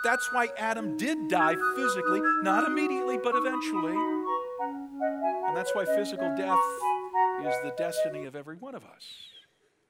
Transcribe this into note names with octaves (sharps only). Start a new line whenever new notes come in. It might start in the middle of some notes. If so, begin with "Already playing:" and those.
Already playing: D#6 F#6
A#4
C#5
D#4
D#4
F#4 E6 G#6
D#6 F#6
B4
D#6 F#6
D#4 D#6 F#6
E6 G#6
D#4
D#6 F#6
F#4
B4
D#4 C#6 E6
B5 D#6
D#4
B5 D#6
F#4 B5 D#6
B4 A#5 C#6
C#4 F#5 A#5
C#4
D#5 F#5
F#4 E5 G#5
F#5 A#5
B4
C#5
C#4 D#5
C#4 C#5 E5
B4 A#5 C#6
F#4 G#5 B5
F#4 F#5 A#5
B4 D#5 F#5
B4 D#5
D#5
F#4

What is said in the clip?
That's why Adam did die physically, not immediately, but eventually. And that's why physical death is the destiny of every one of us.